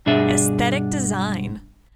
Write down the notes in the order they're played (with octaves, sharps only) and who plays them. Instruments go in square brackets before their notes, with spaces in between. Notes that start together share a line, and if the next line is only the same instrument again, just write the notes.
[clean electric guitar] G2 B2 D4 G#4 E5